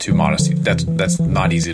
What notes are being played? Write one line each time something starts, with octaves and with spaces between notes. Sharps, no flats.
F2 C3 E3 G3
D3 F3
F2 C3 E3
E3
F3
E3
C2 C3
D3
E3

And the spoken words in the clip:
too modest. That's that's not easy